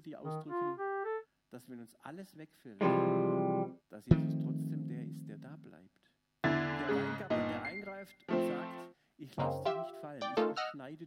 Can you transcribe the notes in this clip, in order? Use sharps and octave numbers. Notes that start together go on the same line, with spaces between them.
D#3
F4
G4
A4
C3 E3 F3 G3 G#3
D#3 F3 A3 C4
E2 D3 E4 G#6 A6
G#2 C#3 G#4 F#6
G1 A#2 D#4
C7
F3 A3 C4
F#2 C#3 A#3 C4 C#4 D#4
F4 G4 E5
D5 G5
A3 A#3 C#4 D#4 F4 A4
D#5 F#5 E6 F6